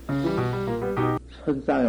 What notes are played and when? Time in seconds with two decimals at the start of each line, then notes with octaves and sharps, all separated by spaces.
0.09 C#3
0.24 E3 G3
0.37 B2
0.53 G3
0.67 A#2 A#3
0.81 G3 B3
0.96 B2 D#4 G4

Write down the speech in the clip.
선상에